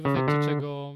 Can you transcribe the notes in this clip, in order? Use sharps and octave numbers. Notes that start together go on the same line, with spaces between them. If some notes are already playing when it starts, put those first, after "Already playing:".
C#3
C3
D3